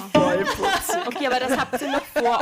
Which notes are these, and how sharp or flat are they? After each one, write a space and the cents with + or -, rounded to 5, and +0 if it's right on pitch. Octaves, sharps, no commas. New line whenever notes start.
D4 +20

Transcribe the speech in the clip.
voll putzig. Okay, aber das habt ihr noch vor